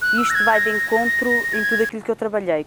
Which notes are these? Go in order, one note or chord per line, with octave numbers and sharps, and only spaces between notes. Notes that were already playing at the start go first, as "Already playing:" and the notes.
F#6
E6
A#6
G#6
A#6
G#6